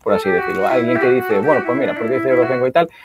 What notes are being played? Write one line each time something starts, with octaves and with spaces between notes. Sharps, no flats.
A4
G4
F#4
E4
E4
G4
F#4
F#4
A4
G4
F#4
E4
D4
E4
E4
E4
F#4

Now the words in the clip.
por así decirlo. Alguien que dice, bueno, pues mira, por 10 euros vengo y tal.